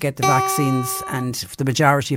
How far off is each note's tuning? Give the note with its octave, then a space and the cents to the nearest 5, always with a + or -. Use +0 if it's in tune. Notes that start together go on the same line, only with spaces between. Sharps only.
G4 -35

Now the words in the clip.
get the vaccines, and the majority